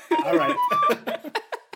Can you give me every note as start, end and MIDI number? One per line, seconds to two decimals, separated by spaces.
0.11 0.23 82
0.24 0.38 73
0.39 0.55 85
0.56 0.69 83
0.69 0.88 86